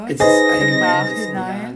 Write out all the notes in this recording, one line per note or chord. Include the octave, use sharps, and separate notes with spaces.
D#4 G#4 B4 C5 D#5 A#6